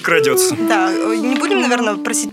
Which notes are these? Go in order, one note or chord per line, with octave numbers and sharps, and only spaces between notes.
A4
F#4
D4
E4
D4
B3
D4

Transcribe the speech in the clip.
крадется. Да, не будем, наверное, просить